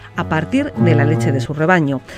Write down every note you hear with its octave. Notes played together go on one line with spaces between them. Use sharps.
F#2
A#2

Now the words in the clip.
a partir de la leche de su rebaño.